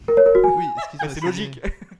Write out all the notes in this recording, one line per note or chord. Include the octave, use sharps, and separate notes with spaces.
A#4
C#5
A#4
F#4
G#5